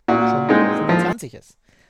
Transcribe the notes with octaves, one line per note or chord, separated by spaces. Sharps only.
A#2 F#4
G#3 C4 D#4
F3